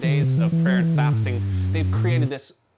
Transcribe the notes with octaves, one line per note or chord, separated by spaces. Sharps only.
E3
D3
C3
E3
E3
F#3
E3
D3
A2
G2
F#2
G2
F#2
A2
B2